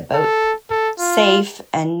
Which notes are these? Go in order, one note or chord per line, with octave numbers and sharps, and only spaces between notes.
A4
A4
F4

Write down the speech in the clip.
boat safe and